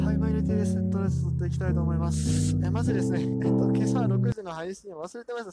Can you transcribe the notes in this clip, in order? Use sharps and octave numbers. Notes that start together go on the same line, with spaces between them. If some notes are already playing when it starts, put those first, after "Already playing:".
Already playing: D#2 D#3 F#3 C4
G2 F#3 A3
E2 C3 E3
E2 D#3 A3
A1 G2 D#3 F#3 B3
B2 G3 C4 E4 A4
B2 G3 C4 E4 A4
B2 G3